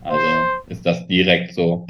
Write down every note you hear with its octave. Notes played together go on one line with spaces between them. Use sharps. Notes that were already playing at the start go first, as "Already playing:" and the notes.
C5